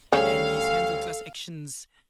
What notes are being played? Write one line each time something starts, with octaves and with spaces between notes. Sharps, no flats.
D2 C#3 G3 C#4 A4 C#5 F5